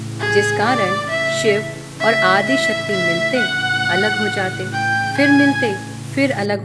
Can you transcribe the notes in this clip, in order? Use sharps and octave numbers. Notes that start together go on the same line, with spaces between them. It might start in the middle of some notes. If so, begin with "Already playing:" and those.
G#4
D5
E5
E5
E5
E5
F#5
G5
G#5